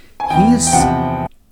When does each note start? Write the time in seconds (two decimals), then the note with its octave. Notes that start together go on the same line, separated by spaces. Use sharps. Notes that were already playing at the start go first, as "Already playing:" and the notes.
0.20 G#5
0.30 E2 G5
0.67 G5
0.73 C3 F3 F#5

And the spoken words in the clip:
he's